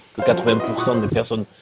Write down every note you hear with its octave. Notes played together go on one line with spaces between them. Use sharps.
C5 F5
F3 F#3
B4 C6
E4 F#4 D#5
A#2 C#6 D#6 F#6
C5